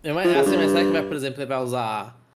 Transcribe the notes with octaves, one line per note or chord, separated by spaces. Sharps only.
F3
C#3
G2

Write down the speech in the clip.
Assim, mas será que vai, por exemplo, vai usar